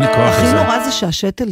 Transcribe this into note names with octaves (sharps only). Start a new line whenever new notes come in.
A3 D#4 A4 E5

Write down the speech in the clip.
לי כוח הכי לזה. נורא זה שהשתל